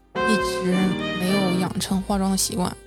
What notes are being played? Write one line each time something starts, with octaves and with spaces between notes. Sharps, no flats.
F#3 A3 C4 F#4 C5
D#3 G3 A#3 D4 D5
D#5
C3 D#3 A3 D5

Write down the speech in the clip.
一直没有养成化妆的习惯，